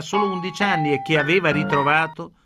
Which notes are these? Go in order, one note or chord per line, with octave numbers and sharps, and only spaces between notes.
G#5 C#6 C#7
G5 B6
F#6 A6
G1 F6
A#5 A#6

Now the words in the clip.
solo 11 anni e che aveva ritrovato